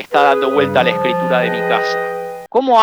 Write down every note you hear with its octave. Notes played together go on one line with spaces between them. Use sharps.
G#4 B4
G2 C#3 G3
F3
G#4 B4 D#5 G5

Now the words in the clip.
está dando vuelta la escritura de mi casa? ¿Cómo